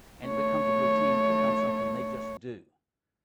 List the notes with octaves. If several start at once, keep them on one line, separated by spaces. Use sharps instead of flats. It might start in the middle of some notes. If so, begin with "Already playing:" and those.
A3 C#5